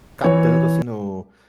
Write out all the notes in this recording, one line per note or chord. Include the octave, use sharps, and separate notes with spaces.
E3 C#5